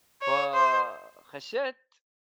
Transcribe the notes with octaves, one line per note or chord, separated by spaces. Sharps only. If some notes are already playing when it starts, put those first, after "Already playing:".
C#5
C5